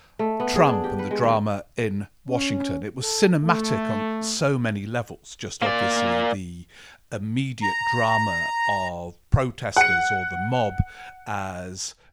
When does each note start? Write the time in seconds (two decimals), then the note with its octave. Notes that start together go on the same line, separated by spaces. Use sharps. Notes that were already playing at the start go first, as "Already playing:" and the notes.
0.19 A3
0.40 B3
0.56 G#4
0.69 D4
0.84 G4
0.99 B4
1.11 G#3
1.23 D#3
2.28 C#4
3.00 A4
3.44 A3
5.62 A#3 D5
7.63 A#5
9.76 F#5 C#7